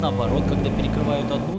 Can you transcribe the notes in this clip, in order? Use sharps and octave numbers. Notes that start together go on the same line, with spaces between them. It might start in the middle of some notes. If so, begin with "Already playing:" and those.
Already playing: G2 G3
G#1 F#2 D3
A1 A2
B1 A#2